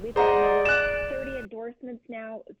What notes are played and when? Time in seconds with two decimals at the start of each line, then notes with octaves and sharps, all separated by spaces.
0.16 G#4 C5 D5 D#5 F#5 A#5
0.65 F#6 E7